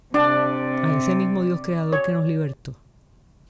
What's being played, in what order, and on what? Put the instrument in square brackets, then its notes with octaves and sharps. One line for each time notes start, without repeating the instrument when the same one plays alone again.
[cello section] C3 [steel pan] D4 [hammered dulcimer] D5
[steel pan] C#5